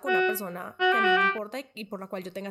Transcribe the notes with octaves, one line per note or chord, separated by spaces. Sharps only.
F#4
F#4
G4
F#4
G4